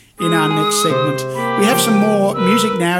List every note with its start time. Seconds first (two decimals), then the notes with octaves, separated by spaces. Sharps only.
0.20 G#3 D#6
0.51 G#4
0.90 C3 C5
1.35 A#3 G4 B5
1.72 C#2 F3 G5 C6
2.34 A#4 B4 E6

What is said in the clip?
in our next segment. We have some more music now.